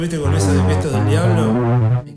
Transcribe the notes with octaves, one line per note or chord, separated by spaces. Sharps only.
F#2
G2
F#2
G#2
A#2
A2
B2
A#2
B2
A2
B2